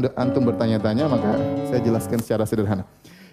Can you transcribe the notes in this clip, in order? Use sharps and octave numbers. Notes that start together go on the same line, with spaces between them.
G2 C#4
G2
G2
G2
D3 D4
C#4
G2 B3
D3 C#4
D3
G2
G2